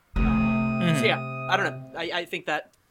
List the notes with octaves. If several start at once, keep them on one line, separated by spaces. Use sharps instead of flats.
C3 A3 D#6